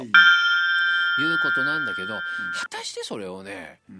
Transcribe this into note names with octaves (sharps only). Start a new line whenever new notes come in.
F6 G6 A6 D7 G7